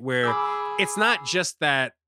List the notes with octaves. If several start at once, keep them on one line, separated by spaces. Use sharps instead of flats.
G#4 B5 D6 E6